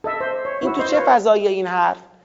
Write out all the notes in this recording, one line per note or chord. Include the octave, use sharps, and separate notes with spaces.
A4 D#5 E5
C5 E5
C#5
E4 F#4 E6
C5 D#5 C6
B4 C#5 F5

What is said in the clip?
این تو چه فضایی این حرف؟